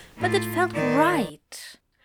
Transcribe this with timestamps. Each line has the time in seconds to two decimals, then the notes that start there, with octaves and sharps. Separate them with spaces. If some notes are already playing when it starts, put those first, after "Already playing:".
0.17 A2 F4
0.73 D#3 D5